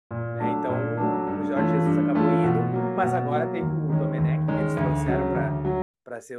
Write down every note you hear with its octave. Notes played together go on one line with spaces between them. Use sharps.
A#2
F#3 A3 D4
A#2
F#3 A3 D4
G2
E3 A3 C#4 F4
G2
E3 A3 C#4 F4
B2
F#3 A#3
B2
F#3 A#3
D#2
D#3 G#3 C#4
D#2
D#3 G#3 C#4
D2
C#3 F#3
D2
F#3